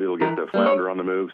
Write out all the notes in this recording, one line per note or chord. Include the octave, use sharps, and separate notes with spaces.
E3 A#4
G3 A#3
C#5